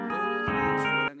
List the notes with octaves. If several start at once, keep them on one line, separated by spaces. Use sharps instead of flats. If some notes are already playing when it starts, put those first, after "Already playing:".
Already playing: G3 A#3 D4
G#4
D3 G#3 C4 D#4
A#4